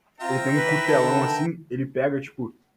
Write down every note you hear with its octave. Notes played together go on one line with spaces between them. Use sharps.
C4 F4 E5 G5 A#5
E3 B4
D3 D#3 B4 A5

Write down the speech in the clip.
Ele tem um cutelão assim, ele pega, tipo,